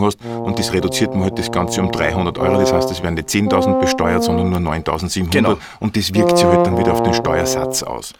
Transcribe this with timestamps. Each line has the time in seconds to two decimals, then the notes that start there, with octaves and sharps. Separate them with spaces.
0.23 A#2
0.77 C3
1.30 A#2
2.39 C3
3.47 C4
4.00 A#3
6.16 F3
6.70 A#2
7.24 C3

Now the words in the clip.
hast, und das reduziert man halt das Ganze um 300 Euro. Das heißt, es werden nicht 10.000 besteuert, sondern nur 9.700. Genau. Und das wirkt sich halt dann wieder auf den Steuersatz aus.